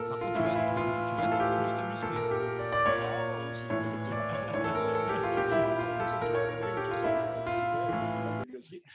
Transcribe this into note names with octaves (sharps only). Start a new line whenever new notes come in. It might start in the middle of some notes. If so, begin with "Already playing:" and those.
Already playing: A#2 A4 A#4
F4
A2 E3 E4
F4
E4
F4
A2 E3 F4
A4
G4
A#2 A4
A#4
G4
D5
D5
A#2 C#5
A2 E3 C#5
D5
C#5
A2 E3 C#5
A4
A#4
A4
G4
F4
A#2 G4
E4
E4
F4
A4
A#2 A#4
C#5
A#4
A4
G4
F4
A#2 E4
F4
A2 E3